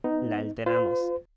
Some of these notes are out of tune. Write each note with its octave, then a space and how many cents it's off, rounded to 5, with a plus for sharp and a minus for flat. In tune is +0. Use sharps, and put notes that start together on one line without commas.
B3 +25 D#4 +0
F4 +0 C5 -45